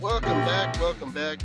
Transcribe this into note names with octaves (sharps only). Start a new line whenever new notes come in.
A#1 G4